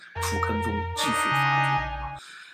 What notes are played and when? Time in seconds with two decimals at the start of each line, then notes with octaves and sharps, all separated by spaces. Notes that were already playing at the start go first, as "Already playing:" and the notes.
0.16 F2 A#4
0.99 D4 D#4 D#5
1.31 C#3 G#5
1.77 A#1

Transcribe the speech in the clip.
土坑中继续发掘。啊，